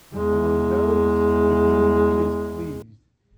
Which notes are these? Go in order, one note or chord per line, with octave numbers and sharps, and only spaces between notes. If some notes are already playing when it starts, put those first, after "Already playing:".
E2 G#3